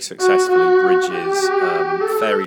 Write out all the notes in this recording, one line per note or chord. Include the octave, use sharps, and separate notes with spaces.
F#4
F#4
G4
A4